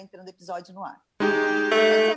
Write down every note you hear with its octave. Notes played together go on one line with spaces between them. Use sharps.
G#3 D#4 G4
A3